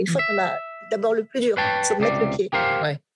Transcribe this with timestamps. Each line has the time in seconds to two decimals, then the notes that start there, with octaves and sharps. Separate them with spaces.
0.19 E5
1.57 B4 C#5 G5 A5
2.00 C#2 C3 D5
2.53 G4 A#4 C5 F5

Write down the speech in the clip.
Une fois qu'on a, d'abord, le plus dur, c'est de mettre le pied Ouais.